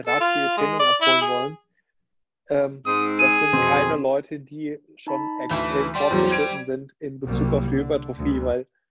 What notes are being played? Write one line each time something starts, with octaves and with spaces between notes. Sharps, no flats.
A4
F4
G#3
D5
E4
G#4
G#2 C4 D#6
G#4 D#7
F2 B2 C4
D#4 A5 B5
D2 E3
G3 G4 D5 G5 C6
E2 F#3 C5
G#6 D7 F7
C2 F#3 G3 A#3
D3
D2 G3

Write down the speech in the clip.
Rad für ihr Training abholen wollen, ähm, das sind keine Leute, die schon extrem fortgeschritten sind in Bezug auf die Hypertrophie, weil